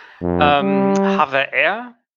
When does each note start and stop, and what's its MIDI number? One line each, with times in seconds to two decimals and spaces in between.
0.22 0.47 41
0.61 1.17 55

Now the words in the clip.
Ähm, Hover Air